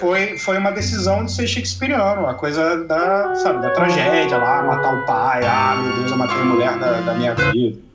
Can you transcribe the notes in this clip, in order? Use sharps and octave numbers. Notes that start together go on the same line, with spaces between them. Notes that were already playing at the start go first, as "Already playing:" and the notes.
C7 D7
F#2 B3
C7
G4
F#4
C#5
F3
F#4
B4
C#3
B4
G#2 B2 G4 A5 C#6 F6
E4 F4 D6
F3
E2 A2 C#3 B4 C5 E6